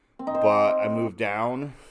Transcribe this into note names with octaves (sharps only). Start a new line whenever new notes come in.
C4
D#4
C5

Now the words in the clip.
But I moved down